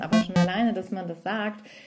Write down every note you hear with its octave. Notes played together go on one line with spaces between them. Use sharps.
A3
F3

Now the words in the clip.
Aber schon alleine, dass man das sagt,